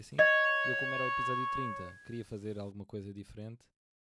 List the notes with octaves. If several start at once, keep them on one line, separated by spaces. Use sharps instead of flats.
C#5 D#5 G#6